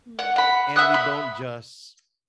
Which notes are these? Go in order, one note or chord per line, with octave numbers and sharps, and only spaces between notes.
F#5
F#5 B5
E5 F#5 D#6 F#6
B5